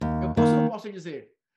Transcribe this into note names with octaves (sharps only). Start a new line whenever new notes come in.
D#2
D#3 A#3